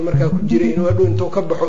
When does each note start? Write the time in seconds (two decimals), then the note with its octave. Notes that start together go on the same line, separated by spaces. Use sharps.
0.13 C#3
0.23 D#3
0.32 F#3
0.41 G#3
0.51 A#3
0.63 A#3
0.77 F#3
0.90 G#2
1.03 G#2